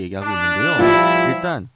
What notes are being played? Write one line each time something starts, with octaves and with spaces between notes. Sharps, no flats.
D4
F3 G3 E4 F4